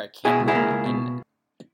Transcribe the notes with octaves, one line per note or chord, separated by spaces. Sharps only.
B2 E4 G#4
C#2
E4 G#4
A#3
C#2
B2